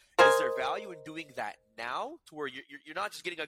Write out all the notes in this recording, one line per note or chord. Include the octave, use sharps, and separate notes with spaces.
A#4 C5 D#5 G#5